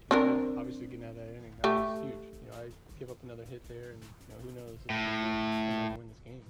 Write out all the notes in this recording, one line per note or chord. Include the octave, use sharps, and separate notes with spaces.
C4 D4 A#4
A3 G4
A2